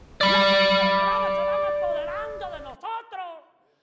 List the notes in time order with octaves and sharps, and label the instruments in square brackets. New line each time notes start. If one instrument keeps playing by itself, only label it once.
[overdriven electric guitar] D5 B5